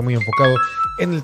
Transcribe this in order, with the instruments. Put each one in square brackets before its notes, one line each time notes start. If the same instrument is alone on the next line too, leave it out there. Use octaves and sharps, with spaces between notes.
[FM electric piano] C7
C#6
G#6
E6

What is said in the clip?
muy enfocado en el